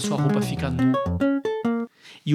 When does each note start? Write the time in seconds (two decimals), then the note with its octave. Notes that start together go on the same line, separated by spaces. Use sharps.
0.04 G#3
0.18 D3
0.29 G#3
0.42 B1
0.57 E2
0.79 C4
0.94 C#5
1.06 F2
1.21 C#4
1.45 A4
1.65 A#3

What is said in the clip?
sua roupa, fica nu. E